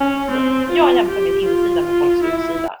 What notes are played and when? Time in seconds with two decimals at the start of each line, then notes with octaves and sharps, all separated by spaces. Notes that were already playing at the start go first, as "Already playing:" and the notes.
Already playing: C#4
0.31 C4
0.69 F4
1.08 G4
1.45 F4
1.85 F4
2.23 E4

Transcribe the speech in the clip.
Jag jämför min insida med folks utsida.